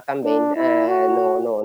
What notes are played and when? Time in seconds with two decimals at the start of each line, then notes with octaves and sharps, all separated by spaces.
0.24 D4
0.56 E4
0.88 F#4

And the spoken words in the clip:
também é, no, no,